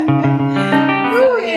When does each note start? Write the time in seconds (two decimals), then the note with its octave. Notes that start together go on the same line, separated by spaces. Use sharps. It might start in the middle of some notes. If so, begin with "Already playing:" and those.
Already playing: D#4
0.08 C#3
0.24 C#3
0.40 C#3
0.56 G3
0.72 C#4 D#4
0.89 G4
1.04 B3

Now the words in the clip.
Ooh, yeah.